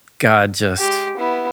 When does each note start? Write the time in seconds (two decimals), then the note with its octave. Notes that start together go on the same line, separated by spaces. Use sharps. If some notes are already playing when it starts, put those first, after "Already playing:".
0.79 G#3 G4
1.17 B3 E4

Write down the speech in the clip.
god just